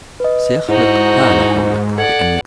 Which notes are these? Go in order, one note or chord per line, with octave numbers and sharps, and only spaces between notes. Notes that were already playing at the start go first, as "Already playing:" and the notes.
B4 D#5
G#2 D#4 E4 F#4 C5
A4 D5 F#5 G#6